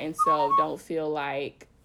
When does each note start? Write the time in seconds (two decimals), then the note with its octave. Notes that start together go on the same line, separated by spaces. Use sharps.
0.19 D#6
0.25 C#6
0.38 A#5
0.50 C#6